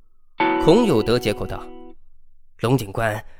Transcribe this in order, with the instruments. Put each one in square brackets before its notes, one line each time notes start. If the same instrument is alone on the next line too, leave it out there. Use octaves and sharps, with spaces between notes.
[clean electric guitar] B3 E4 F#4 C#5 A5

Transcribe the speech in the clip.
孔有德接口道：“龙井关